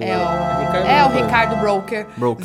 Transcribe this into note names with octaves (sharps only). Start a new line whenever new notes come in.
D2 F3 E5